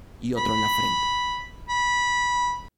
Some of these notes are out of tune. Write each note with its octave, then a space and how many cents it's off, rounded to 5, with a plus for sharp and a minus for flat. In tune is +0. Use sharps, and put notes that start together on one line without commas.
B5 -5
B5 -15